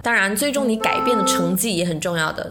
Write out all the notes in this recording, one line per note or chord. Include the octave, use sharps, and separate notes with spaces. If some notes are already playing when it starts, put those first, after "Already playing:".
A3
C4 A4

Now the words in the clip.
当然，最终你改变的成绩也很重要的。